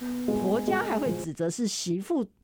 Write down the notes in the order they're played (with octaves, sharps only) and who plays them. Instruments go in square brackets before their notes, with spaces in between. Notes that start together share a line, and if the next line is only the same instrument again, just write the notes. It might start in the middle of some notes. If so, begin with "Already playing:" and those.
Already playing: [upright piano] B3
G#3
G#3
F3